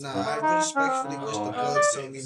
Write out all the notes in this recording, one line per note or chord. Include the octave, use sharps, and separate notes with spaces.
G2
A3
D#4
C#4
C4
C#3
G#2
B3
D5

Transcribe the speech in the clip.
Nah, I respectfully wish Oh, the plugs tell me advocates.